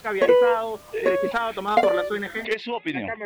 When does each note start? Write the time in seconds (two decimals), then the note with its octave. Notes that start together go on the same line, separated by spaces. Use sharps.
0.21 C#5
0.29 B4
1.06 C#5
1.77 F5
1.83 D5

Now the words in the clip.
caviarizado, derechizado, tomado por las ONG. ¿Qué es su opinión?